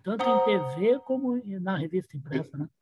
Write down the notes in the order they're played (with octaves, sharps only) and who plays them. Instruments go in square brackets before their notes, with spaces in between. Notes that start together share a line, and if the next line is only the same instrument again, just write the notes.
[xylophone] C5 F#5 A#5 D#6 G7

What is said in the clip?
tanto em TV como na revista impressa, né?